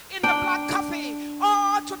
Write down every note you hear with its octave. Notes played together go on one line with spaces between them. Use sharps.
D4 G5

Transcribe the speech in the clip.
in the black coffee or to